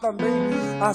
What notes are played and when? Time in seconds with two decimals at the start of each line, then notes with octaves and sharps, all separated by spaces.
0.19 F3 B3
0.40 G#3
0.52 C#4
0.61 C#3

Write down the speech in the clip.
também a